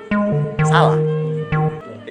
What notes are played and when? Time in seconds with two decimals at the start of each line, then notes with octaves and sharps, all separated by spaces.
0.11 G#3
0.32 D3
0.59 D#3
1.52 D#3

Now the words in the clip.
salah. Betul.